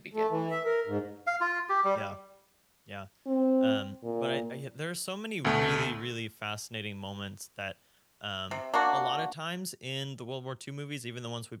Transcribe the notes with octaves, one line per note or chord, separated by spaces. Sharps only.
A3
E3
E5
A#4
G#2
F5
F4
G4
G3
C4
A#2
D2 B2 A3
C3
A#3 D4 F#4